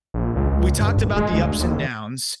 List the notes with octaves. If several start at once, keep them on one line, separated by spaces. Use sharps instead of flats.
A#1
C#2
G2
D#1
G#3
D2
D#2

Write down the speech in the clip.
we talked about the ups and downs.